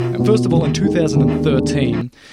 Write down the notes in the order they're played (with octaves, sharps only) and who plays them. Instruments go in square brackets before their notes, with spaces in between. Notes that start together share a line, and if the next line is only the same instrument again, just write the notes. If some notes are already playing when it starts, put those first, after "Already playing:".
Already playing: [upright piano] B2 B3 F4
B2 B3 F4
D#2 D#3 G#3
D#2 D#3 G#3
D#2 D3 G#3 B3 D4
D#2 D3 G#3 B3 D4
D3 F3 C4 F4